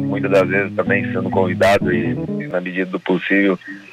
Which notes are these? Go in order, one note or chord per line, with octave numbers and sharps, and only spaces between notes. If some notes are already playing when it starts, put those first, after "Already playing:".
Already playing: G#2 C#3 C#4
G#2
G#2 B2 B3
G#2
E2 G#2 D3 G#3
A2 A3
B2 B3
E3
D3 G#3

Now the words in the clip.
Muitas das vezes também sendo convidado e, na medida do possível,